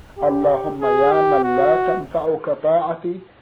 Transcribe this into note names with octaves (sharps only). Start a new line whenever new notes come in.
G4
G#4
G4
F#4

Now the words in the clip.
اللهم يا من لا تنفعك طاعتي